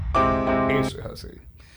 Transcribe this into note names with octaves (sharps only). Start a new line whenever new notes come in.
C3 G#3 C4 E4 D6
C3 G#3 C4 E4